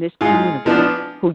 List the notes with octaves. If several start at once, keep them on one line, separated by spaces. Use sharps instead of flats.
G#2 F4 G#4
F3 B3 D4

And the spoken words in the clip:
this community who